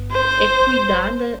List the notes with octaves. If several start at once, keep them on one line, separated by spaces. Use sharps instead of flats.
C5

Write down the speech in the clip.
é cuidar da,